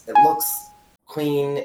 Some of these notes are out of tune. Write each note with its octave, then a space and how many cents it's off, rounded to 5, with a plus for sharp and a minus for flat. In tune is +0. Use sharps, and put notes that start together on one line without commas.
G#5 +0